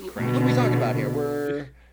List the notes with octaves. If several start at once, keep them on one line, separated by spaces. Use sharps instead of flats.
B2 D3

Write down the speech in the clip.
Crash What are we talking about here? We're